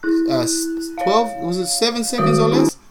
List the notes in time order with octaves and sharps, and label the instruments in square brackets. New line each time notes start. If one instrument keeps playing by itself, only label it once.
[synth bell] E4 F#6
C#5 F5
D#3 G#3 F#4 C#5 D#6 D7
C4 D4 E4